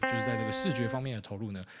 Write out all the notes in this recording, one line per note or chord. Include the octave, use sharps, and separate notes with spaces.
C4